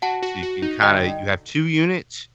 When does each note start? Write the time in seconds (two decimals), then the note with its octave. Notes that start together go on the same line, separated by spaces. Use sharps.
0.02 F#4 F#5 A5
0.22 F#4
0.43 F#4
0.62 D#4
0.82 D3 D#5 G5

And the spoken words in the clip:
So you can kind of you have two units.